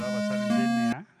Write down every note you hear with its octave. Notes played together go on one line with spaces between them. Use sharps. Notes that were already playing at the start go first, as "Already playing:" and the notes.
Already playing: G#3
A#3